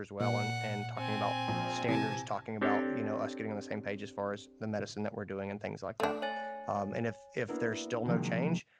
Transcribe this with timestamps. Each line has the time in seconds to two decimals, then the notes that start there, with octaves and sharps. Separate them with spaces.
0.20 A#2 F#5
0.97 C4 G#5
1.48 A#1
1.88 C3 E3 G#5 A5 A#6
2.61 C4 D4 G4 A4 C#5
6.00 A3 D4
6.22 C#5 G#5 A6
7.48 A#3 B3 D4 E4 F#4 A#4
8.06 C3 D#3 F3 F#3 G#3 A#3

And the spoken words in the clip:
as well, and and talking about standards, talking about you know us getting on the same page as far as the medicine that we're doing and things like that. Um, and if if there's still no change,